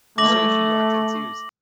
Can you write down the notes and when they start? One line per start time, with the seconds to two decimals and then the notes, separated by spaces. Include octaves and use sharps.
0.18 A3 D6 A#6 F#7